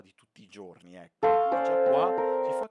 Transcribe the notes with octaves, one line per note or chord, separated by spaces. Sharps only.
A4 F5 C6 C#6
C#4 C5 D5
C4
A#4